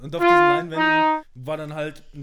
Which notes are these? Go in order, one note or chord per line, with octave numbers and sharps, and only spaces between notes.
F4
D#4